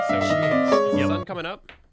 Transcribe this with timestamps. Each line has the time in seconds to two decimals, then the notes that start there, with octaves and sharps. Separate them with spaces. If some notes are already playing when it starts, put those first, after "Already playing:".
Already playing: D5 D#5 F5
0.09 G2 E5
0.21 E5
0.30 D#3 D#5
0.43 D#5
0.51 C4 D5
0.68 D5
0.71 G#3 C#5
0.92 G2